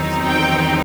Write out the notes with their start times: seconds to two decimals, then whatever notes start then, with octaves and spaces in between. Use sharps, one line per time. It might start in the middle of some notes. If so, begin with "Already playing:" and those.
Already playing: E2 D#3 F#3 C4 D#4
0.26 G5